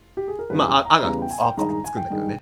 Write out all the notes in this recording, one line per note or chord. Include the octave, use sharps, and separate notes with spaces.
G4
G#4
A#4
E2 C#3 G3 B3 B4
G5
A#5
E2 C#3 G3 B3 A#5
G5
G#5
G5
G2 D#3 G#3 D#4 A#5
A#5
G#5
G5
G2 D#3 G#3 D#4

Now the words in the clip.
まあ、ああがつあかつくんだけどね。